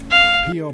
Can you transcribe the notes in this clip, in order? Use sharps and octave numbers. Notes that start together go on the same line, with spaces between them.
F5